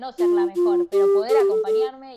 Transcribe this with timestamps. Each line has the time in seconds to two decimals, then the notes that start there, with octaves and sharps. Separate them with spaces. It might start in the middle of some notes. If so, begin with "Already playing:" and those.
0.19 F4
0.56 F4
0.93 G4
1.30 A4
1.40 G4
1.51 A4
1.66 A4